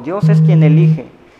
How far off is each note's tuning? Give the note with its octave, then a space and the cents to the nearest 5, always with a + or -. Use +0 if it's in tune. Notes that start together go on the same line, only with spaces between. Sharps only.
D#3 +25